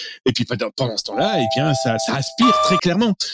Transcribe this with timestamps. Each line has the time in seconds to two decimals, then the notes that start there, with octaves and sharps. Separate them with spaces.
1.13 E5 G5
2.42 D#5 F#5 D6